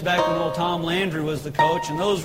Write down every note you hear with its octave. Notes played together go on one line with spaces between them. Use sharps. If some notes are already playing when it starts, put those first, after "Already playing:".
D#4 C5 C#5
A#5